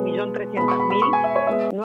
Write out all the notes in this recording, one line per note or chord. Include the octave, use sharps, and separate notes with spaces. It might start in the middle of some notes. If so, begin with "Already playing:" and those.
Already playing: B2 G#3 B3
B2 G#3 B3 B5
C#6
B5
B5
C#6
G#5
E5
C#5
G#3 B3 E5